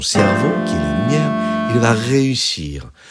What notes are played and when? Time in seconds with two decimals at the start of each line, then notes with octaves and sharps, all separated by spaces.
0.15 G2 F3 A3 C5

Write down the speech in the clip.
cerveau, qui est la lumière, il va réussir